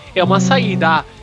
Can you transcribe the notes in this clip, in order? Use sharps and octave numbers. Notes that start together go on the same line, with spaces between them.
C3 F#3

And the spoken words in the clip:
é uma saída. Ah,